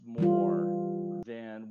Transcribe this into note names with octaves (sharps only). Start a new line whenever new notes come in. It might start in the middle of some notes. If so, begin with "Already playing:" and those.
E3 G3 F4